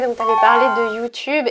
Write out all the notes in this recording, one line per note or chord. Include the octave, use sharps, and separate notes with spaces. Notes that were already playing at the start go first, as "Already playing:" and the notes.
C#6
A5
G5
C6
F6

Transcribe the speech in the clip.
Donc tu avais parlé de YouTube.